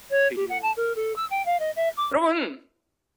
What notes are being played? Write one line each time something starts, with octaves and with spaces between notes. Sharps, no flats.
C#5
G4
F#5
A5
A#4
A4
E6
G5
F5
D#5
E5
D6